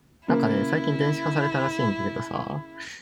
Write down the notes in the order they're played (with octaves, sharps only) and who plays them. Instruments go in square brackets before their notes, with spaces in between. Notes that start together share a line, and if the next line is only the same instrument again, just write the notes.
[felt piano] C#3 A#3 [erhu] E4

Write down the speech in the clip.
なんかね、最近電子化されたらしいんだけどさ、